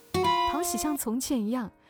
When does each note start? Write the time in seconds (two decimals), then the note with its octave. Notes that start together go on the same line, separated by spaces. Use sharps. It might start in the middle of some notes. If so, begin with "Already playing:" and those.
0.14 F#4
0.24 F4 B5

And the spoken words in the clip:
陶喜像从前一样